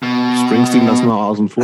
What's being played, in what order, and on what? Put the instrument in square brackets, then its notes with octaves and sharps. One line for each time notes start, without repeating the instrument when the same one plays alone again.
[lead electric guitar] B2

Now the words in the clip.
Springsteen lassen wir außen vor?